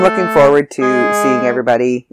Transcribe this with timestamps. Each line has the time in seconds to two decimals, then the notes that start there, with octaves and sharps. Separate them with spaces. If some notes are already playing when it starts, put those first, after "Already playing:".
Already playing: A3 A4
0.80 G#3 G#4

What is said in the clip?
looking forward to seeing everybody